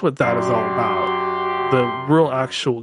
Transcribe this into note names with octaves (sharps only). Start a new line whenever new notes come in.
F#2 D4 F#4 G4 C6 C7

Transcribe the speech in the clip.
what that is all about. The real actual